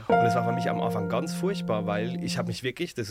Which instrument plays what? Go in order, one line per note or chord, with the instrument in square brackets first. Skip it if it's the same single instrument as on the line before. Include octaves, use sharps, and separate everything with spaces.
[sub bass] F3 [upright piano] A#4 F5